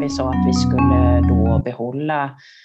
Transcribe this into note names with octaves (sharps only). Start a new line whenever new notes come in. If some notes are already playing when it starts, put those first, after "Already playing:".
Already playing: C#4
E2
F#3 B3
B2
E2 C#4
E2
F#3
C#3